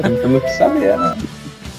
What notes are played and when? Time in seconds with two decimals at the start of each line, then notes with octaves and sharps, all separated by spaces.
0.04 B4
0.30 C5
0.43 E5
0.64 C#4
0.80 B4
0.97 E6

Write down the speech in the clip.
Tem tudo que saber, né?